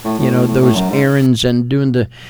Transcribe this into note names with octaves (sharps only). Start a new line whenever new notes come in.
A2
A2
A2
A2
A2
F#2
G#2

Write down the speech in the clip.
you know those errands and doing the